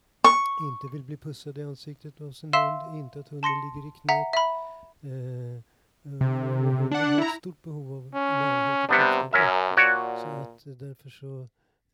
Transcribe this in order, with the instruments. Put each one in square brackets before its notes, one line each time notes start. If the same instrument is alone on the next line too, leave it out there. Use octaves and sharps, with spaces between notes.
[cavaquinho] C#6
[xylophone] E5 F5 C6 E6 E7
A5 C6 A#6 C#7
E5 F#5 A#5 B6
E5 B5
[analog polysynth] C3
D4 F#5
E4 A#5
[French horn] C#4
[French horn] C3 [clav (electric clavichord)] G3 B3 D4
[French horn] F#2 [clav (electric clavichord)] C#4 A#4 E5
[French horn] A#2 [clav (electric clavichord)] F#4 C#5 D5